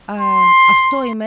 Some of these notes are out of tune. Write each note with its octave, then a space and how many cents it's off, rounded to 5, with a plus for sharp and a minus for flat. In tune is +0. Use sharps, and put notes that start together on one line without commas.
C6 +10